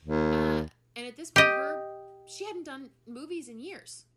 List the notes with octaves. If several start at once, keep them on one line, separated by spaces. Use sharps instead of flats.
D#2
G4 D#5